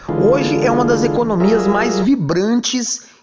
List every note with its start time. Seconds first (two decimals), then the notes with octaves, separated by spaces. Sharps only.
0.09 D3 E3 G#3 F4
1.40 F#3 G3 F4 G#4 A#4 E5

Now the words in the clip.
hoje é uma das economias mais vibrantes